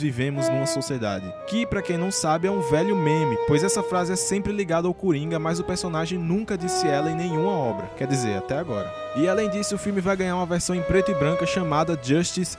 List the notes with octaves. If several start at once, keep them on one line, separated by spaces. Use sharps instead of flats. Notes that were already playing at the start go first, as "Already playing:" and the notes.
E4
D#5
C#5
B4
A#4
G#4
F#4
A#4
E4
F#4
D#5
C#5